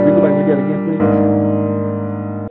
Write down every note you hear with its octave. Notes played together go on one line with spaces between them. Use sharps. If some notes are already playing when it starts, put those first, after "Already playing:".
Already playing: A#2 G3 D4
G#2 D#3 A#3 D4